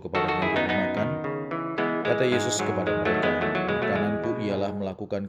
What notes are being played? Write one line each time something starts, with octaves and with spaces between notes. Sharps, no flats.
D#3 F#4 A4
F#4 A4
F#2 E4 G#4
B3 D#4
F#2 B3 D#4
D#3
C#3
E3
E3 G#3 B3
E3 G#3
G#2 G#3
G#2 F#3
D#3 G#3
F#3 A3
D#3
G#3 B3
E2 F#3 A3
F#3
B2 G#3
F#3 A3
E2 G#3
B2
G#2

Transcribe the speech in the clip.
kepadanya untuk dimakan?" Kata Yesus kepada mereka, "Makananku ialah melakukan